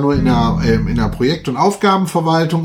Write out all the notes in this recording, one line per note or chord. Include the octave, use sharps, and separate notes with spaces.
E1 C3 E3 G#3